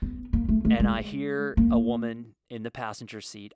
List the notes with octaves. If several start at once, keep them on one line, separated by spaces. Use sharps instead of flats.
B3
A#3
A3
A3
G#3
A#3